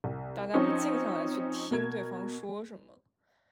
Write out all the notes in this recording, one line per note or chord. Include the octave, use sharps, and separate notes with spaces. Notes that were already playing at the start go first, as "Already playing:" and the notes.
C2
F3 C4 C#4 D#4
B2 A#4 G#6